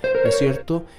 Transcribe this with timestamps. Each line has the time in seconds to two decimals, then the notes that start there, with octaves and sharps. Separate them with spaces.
0.04 C5
0.15 A#4
0.25 C#5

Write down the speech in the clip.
¿no es cierto?